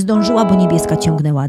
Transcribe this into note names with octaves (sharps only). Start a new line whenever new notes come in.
A2 G#3 B3 E4